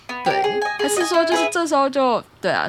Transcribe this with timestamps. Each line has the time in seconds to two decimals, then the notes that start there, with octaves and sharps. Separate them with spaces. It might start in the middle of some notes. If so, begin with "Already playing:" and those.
0.09 B3
0.26 G4 A#4
0.44 G#4
0.62 D#5 G#5
0.79 G#4
0.96 D#5 G#5
1.14 E4
1.32 G#4 B4 E5